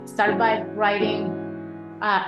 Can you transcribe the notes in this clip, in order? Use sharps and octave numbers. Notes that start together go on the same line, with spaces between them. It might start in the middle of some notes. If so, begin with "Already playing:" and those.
Already playing: C#3 F#3 B3 G#4
G#2 E3 G#3 C#4 F#4
G#2 E3 G#3 C#4 F#4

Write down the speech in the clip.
start by writing uh,